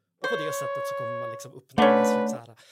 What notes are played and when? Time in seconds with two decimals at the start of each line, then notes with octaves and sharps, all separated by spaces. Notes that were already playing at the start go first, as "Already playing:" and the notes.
0.24 C5 C#5
1.78 D3 A3 C#4 B4